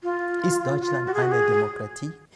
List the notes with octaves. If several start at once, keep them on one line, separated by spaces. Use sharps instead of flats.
F4
F#4
F4
F#4
G#4
F#4
G#4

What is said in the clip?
Ist Deutschland eine Demokratie?